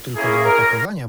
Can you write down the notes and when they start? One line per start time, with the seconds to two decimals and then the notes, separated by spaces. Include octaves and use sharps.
0.15 A#3 C#4 E4 G#4
0.44 A#4